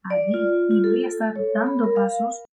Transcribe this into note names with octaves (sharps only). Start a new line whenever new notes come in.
D5
F4
F4
A4
C#5
B5
A#4
F5